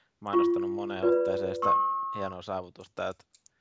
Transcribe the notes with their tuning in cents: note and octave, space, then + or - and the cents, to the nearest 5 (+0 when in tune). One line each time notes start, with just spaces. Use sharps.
F4 -15 C#6 +0
F4 +0 B4 +0 D5 -20
C#6 -40 E6 -35